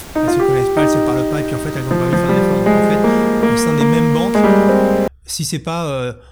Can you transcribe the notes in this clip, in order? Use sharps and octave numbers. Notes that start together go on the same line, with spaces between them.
D#4
F4
G4
D#4
F3
F3
G3
G#3
A#3
A#3
A#3
G#3
G3
C4